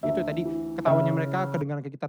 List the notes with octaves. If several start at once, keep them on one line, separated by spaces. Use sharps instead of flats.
D2 E5
E3
C#3 E5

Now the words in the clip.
Itu tadi ketawanya mereka kedengaran ke kita.